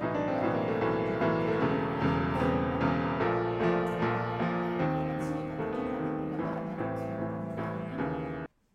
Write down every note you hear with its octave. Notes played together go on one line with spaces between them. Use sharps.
B1 A2 E3 D#4
D4
C4
B1 A2 E3
A#3
A3
B1 A2 E3 A3
B1 A2 E3 A#3
A3
E1 E2 C#3 A3
E1 E2 C#3
C4
E1 E2 C#3 B3
E1 E2 C#3
A#1 A#2 F3 A3
A#1 A#2 F3 A3
A#1 A#2 F3
A#1 A#2 F3 A#3
D#2 D#3 C4
D#2 D#3
D#2 D#3 A3
B3
C4
D#2 D#3 C4
A1 A2 E3
A1 A2 E3 C4
A1 A2 E3
A1 A2 E3
D#2 C#3 E3